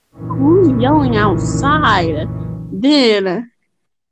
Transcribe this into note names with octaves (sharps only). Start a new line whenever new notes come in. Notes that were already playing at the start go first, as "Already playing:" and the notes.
F#1 B1 A#2 D#3 E3 C#4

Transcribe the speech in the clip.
who's yelling outside? Then